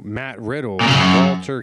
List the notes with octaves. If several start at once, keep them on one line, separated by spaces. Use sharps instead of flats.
A#2
C#3
F#2